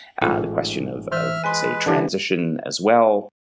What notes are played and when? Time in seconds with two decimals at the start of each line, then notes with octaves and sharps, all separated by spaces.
0.22 A1 G#2 F4 A4
1.12 E3 C5 E5 F6
1.44 G#3 B4 G#5 C6
1.86 D3 E3 D4 G4 B4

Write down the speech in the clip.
Uh, the question of, of say transition as well.